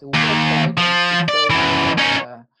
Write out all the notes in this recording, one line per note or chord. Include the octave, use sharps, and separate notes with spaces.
D#2
F3
D5
F#2 E3
C#4 D#4